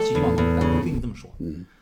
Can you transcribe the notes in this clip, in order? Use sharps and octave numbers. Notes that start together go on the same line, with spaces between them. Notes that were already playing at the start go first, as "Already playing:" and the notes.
Already playing: A3 A4
E2
E2
C#3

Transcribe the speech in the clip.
喜剧网综时代，我就跟你这么说，嗯，